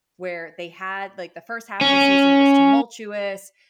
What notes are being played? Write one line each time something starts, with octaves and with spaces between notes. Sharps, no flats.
C#4